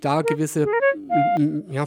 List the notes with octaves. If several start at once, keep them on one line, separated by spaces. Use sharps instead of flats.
A#4
G#4
A#4
C#5
F5